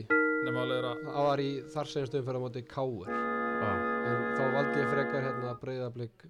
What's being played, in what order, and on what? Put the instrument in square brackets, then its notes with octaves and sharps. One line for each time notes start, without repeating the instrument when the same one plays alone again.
[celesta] D#4 A#4 F6 B6
[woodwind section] C#2 A#3 F4 G#4 D#6